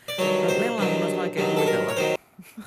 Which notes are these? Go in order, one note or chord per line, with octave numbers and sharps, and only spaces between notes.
D5
G2 D#3 F#3 C#5
C5
G2 D#3 F#3
G2 D#3 F#3
A4
A#4
C#5
D#3 F#3 C5